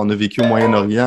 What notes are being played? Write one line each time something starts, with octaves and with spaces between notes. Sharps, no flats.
D5 D#5
A#3 B4 B5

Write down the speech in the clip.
on a vécu au Moyen-Orient.